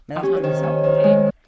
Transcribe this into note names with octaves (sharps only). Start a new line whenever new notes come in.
C#4 G4
D#3 C5
C#4 C5
C#5
D#3 C5
C#5
G#3
C5